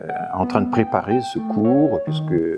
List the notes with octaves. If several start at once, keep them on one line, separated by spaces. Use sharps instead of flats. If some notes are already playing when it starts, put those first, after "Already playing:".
F#5
B3
G5
G5
A3
C#5
D#3